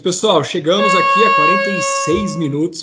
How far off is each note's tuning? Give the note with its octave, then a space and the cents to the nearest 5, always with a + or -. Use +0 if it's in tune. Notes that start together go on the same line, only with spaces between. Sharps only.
C#5 -15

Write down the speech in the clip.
Pessoal, chegamos aqui a 46 minutos,